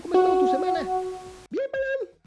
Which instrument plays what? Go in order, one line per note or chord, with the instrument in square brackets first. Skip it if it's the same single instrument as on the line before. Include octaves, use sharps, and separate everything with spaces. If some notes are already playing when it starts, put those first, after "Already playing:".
[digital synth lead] F#4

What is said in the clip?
¿Cómo ha estado tu semana? Bien, Balam.